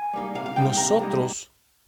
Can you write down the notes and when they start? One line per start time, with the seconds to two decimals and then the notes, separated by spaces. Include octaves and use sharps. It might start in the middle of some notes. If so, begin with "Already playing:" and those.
Already playing: G#5
0.13 G3 A#3 D#4
0.35 C3 F5
0.46 F5
0.56 G3 A#3 D#4 G5
0.77 C3 A#5
0.99 G3 A#3 D#4